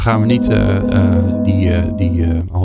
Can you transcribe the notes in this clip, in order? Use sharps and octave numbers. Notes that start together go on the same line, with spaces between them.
G#2
B3
G#3
G#3
B3
G#2
B3
G#2
G#2
G#2
G#2
B3
D#3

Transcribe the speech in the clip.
gaan we niet uh, die, uh, die, al